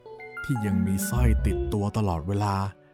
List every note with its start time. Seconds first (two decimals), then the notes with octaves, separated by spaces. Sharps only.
0.06 A4
0.20 C7
0.37 F6
0.56 G#5
0.71 A3
0.86 G3
1.02 F#6
1.17 C2
1.39 C2
1.51 F4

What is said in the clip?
ที่ยังมีสร้อยติดตัวตลอดเวลา